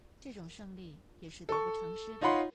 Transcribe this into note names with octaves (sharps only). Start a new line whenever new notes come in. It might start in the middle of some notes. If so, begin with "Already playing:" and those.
A4 C#6
D#4 F4 C#5 F#5 B5 C6